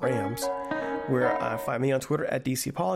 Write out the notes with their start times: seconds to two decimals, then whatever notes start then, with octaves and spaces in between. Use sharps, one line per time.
0.02 C#4 A#4
0.42 C#5 F#5 B5
0.71 D#4
0.82 C#4 A#4
1.21 D#4 C#5 F#5 B5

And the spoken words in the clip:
Rams, where uh, find me on Twitter at DC Paul.